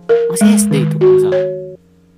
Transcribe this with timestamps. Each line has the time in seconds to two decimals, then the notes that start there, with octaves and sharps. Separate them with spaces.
0.09 A#4
0.41 G#3
0.71 D#3
1.01 F#4
1.32 C#5